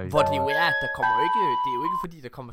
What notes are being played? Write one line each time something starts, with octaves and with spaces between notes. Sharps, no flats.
C#5 D#5 A5
G#6
G5 A5 B5 G6
C6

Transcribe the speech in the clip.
i. hvor det jo er, at der kommer ikke, det er jo ikke fordi, der kommer